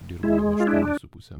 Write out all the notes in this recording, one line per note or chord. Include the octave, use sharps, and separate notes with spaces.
G#3 E4
F4
D4 E4